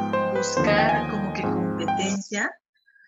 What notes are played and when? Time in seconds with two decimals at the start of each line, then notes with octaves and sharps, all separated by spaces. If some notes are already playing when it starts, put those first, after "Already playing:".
Already playing: G#2 F3 G#3 B3 G5
0.13 C5
0.35 B4
0.56 D#2 D3 F3 B3 C5
0.67 D#5
0.78 G5
0.89 G#5
1.43 G#2 F3 G#3 C4
1.88 G5